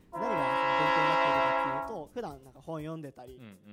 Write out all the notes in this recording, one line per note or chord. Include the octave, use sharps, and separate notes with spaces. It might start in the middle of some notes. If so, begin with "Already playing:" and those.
C#4 E4 C5 E5 A#5